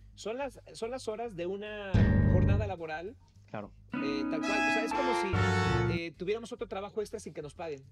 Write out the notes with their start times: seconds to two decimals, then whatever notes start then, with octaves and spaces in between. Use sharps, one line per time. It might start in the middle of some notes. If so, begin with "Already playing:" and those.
1.94 D1 G1 F#2
3.94 B3 C#4 D#4
4.42 E5 G#5
4.91 A#3 C4 F4 A4 A5
5.33 G2 F3 F#3 C#4 F#4 A4 A#4
5.66 C#2 A#2 F3